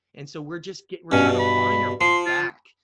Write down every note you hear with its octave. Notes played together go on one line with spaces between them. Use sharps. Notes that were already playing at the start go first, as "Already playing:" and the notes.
G2 B2 C#4
B5
F3 C6
F4